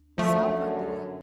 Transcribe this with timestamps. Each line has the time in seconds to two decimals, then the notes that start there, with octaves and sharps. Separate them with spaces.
0.18 F#2 D3 F3 A3